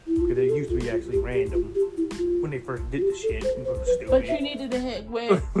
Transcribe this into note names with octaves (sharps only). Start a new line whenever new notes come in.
E4
F4
G4
A4
F4
F4
G4
G4
F4
G4
E4
F4
F4
G4
A4
C5
C5
B4
C5
E5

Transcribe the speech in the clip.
Because it used to be actually random when they first did the shit. It was stupid. but you needed to have where